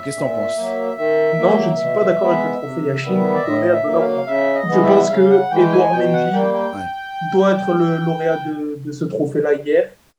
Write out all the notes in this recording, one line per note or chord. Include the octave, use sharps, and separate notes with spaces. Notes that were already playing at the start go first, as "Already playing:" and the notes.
Already playing: E5
A#2
F#3 A#3
D#3 E5
F#3 A#3
B2
G#3 B3
C3
D#3 G3 B3
D5
A2 D#5
E5
F#3 A#3
F5
C#3 E5
D#5
E3 G#3 B3
E5
C#3 F5
F#5
E3 G#3 G5
G#5
B2 G5
F#5
G3 A#3 G5
G5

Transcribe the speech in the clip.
Qu'est-ce que tu en penses? Non, je ne suis pas d'accord avec le trophée Yachine donné à Donnarumma. Je pense que Edouard Mendy doit être le lauréat de, de ce trophée-là hier